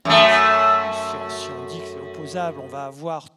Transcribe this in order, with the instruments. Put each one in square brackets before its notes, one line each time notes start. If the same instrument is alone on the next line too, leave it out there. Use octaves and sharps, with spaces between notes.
[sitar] F#2 A3